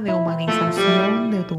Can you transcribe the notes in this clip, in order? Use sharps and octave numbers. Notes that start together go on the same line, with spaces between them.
E4
C4
F3 A3
F3
G3
E4